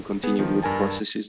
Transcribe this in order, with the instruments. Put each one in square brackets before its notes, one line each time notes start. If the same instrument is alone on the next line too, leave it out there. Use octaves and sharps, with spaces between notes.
[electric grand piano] B3 G#4
D#3 F3
G2 A#4 G#5 A5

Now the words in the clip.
continue with processes